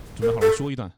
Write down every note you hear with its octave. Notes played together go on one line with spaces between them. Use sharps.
A#4
A4